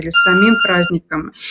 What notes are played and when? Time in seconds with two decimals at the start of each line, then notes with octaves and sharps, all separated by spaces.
0.14 F6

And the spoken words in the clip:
или с самим праздником.